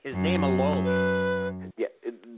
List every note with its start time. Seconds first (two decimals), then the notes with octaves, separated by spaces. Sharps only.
0.14 F#2
0.84 B4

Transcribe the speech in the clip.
His name alone. Yeah, it,